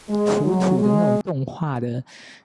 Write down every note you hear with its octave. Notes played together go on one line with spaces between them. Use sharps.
G#3
F#3
G#3